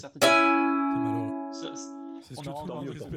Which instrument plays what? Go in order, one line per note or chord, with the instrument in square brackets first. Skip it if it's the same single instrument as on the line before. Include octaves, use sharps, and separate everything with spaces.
[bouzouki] C#4 E4 G#5